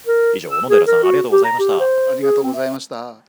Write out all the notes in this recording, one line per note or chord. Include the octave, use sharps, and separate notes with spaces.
A#4
E6
G#4
A#4
F#4
G4
A#5
G4
C5
G#4
C4
E5